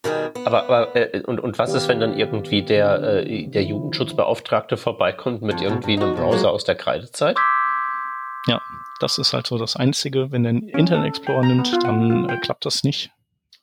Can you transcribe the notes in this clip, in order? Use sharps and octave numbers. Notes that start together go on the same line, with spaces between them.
B2 D#3 G3 G#4
B3
D#3 B3 G4 B4 D5 F5
D3 C4
D#3 F3 E4
F2
C#2 G#2 B2
G2
D#4 F#4
F2 B2
F3 F#3 G#3 A#3
C6 D6 E6 G6 G#6 B6
C#4
A4
G5
A#5
B3
F4
F#5
F4
G5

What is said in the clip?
Aber, aber äh, und, und was ist, wenn dann irgendwie der, äh, der Jugendschutzbeauftragte vorbeikommt mit irgendwie einem Browser aus der Kreidezeit? Ja, das ist halt so das Einzige. Wenn der Internet Explorer nimmt, dann äh, klappt das nicht.